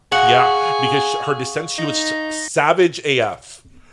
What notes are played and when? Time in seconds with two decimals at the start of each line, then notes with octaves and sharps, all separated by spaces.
0.12 G#4 F5 F#5 C#6
1.78 D#4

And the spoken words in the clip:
Yeah. Because her dissents she was savage af